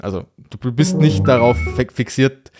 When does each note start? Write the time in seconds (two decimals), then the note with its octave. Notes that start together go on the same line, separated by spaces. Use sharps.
0.79 F#3
0.94 D#3
1.09 G2
1.25 E6
1.37 C#7
1.52 D#2
1.67 F#4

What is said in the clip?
Also du bist nicht darauf fixiert,